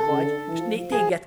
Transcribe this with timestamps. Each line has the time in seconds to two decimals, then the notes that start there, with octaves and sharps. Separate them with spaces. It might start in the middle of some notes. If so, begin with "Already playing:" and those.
Already playing: A4
0.09 C#3
0.26 D3
0.48 E3
0.59 F3
0.76 F3
0.92 G#4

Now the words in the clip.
vagy, és téged